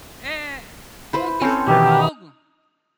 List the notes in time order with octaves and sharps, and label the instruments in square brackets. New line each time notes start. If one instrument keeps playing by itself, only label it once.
[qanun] E4 B4 C5
[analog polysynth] C4 [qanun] C#4 A4
[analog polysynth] B2 D#3 E3 [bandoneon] G4